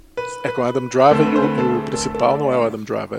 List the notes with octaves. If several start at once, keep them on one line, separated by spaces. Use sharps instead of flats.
B4
B4
D2 D3 A3 C4 A4
B4
C5
B4
A4
G#4
A4
A4
D5
F5